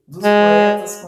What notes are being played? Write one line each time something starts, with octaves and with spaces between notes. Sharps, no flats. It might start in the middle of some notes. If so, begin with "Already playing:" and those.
G#3